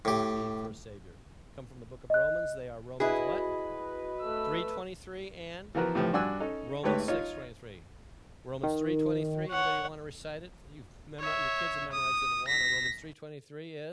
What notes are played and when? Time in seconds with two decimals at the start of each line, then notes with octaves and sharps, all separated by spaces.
0.05 A2 G4
2.10 D#5 F#6
3.00 E4 F#4 G#4 B4 D#5
4.21 A3 E6
5.75 E3 F3 B3 F#4 A#4 B4
5.95 A2 C3 E3 F3
6.13 G2 D4 F#4 G#5 E6
6.40 C#4 D#4 A4
6.83 G#1 D2 G#2 G4 B4 C#5
7.08 D#4 F4 C#5
8.63 D#3
9.49 C#5 F#5
11.19 C#5 E5
11.92 D#6
12.47 A#6 B6